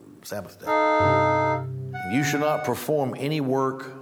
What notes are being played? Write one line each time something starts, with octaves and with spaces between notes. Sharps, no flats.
D#4 A4 F5
G2 C3
F#5
D3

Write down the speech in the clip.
Sabbath day. And you shall not perform any work